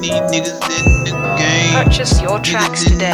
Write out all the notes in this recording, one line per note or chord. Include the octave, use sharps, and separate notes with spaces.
C#5 D#5
D2 B2 E7
G2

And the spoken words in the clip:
These niggas in the game. Purchase your tracks today.